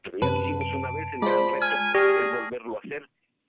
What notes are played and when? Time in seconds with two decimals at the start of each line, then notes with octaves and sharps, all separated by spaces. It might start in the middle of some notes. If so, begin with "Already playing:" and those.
0.22 F#2 C3 B4 A5
0.61 D7
1.22 G#3 F4 C5 D5 B5
1.62 G#5 F6
1.94 G4 G#4 D5 C#6 F6 A#6